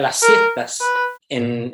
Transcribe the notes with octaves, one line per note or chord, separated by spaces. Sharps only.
A#4
B4